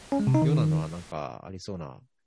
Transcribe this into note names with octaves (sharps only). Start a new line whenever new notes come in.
C#4
G#3
C3
D#4
D#3